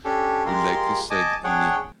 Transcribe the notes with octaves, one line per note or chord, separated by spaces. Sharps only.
C#4 D4 G4 A4
G#3 F4 G4 A#4 C6
D#5 G#5 A5 D6
D4 G#4 C#5 F#5 G5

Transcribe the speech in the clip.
Hun legger seg i